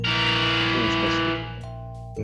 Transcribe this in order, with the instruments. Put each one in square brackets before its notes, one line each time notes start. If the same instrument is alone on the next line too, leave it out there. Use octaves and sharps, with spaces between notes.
[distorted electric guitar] E3 A#4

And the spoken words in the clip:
難しいところね。